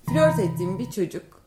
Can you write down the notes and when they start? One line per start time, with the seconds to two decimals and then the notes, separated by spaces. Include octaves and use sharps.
0.07 G1 C3 D#3 E3 A#5 B5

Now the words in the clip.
Flört ettiğim bir çocuk